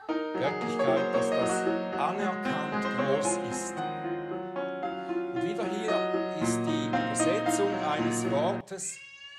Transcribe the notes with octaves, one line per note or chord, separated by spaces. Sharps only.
D#4 A#4
F#3
G#4
A#3 G#4
C#5
F#3
C5
A#3 C#5
D#5
F#3
F#4
F#3
F#3
G#3
C4
G#3 G#4
C5
C4 C#5
C#5
F4 G#5
C4 G#5
D#3 F#5
F4
F#3
C#4
F#3 F5
F4
F4
F#3
F#3 D#5
F#3
A#2
D#4
C4 F5
D#4 D#5
D#4 F5
F#3
A#2
F#3